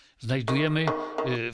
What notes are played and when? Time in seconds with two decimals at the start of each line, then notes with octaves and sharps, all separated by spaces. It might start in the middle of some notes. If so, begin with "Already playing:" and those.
0.48 D#3
0.87 D#3
1.18 D#3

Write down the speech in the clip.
znajdujemy y,